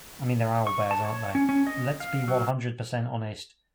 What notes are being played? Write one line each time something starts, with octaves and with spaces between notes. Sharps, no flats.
C#6
A5
C#5
C#4
C#4
D#5
F5
F#3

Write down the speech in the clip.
I mean, they're owl bears, aren't they? Let's be 100% honest.